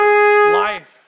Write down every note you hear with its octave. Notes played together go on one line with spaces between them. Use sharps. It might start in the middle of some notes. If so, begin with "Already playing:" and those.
Already playing: G#4